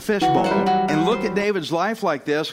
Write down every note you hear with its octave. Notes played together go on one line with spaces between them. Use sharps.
E3 F#4
F#3
C5 F#5
G3
F#4
C5 F#5
C5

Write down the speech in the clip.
fishbowl and look at David's life like this.